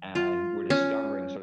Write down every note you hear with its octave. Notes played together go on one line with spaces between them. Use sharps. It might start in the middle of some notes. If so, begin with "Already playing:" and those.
F4
C#4